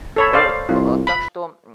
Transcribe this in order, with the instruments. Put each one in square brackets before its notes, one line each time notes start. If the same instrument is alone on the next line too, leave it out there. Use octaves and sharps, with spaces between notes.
[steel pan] A4 C#5 B5
C5 D5 F5
[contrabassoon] C2 [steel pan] F4
[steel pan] B5